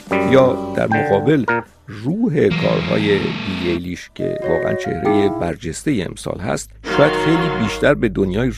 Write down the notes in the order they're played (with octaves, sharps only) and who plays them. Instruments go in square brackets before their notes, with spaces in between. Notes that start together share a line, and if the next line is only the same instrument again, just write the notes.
[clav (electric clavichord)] F#2 G3
D3 G5
A#2 A#4
[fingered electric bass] E3 F#3 [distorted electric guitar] G#3 A#3
[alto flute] D#5
[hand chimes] F#4 C#5 A#6
F5
[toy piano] D#4 G#4 G5 [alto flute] E4
[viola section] D#3 F#3 F#4 F5 C6